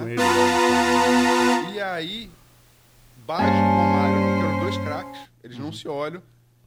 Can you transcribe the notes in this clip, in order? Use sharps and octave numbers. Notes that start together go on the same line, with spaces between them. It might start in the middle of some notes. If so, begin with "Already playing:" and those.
B3 F4 B4 A5 A#5
G2 G3 A#3 C#4 C5 G#5 A5